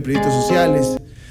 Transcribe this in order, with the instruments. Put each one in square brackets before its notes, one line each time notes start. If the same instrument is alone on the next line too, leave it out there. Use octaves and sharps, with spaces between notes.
[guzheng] G#3 D5
C4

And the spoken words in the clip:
proyectos sociales,